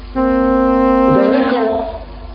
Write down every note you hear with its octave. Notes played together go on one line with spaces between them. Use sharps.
A#3 C4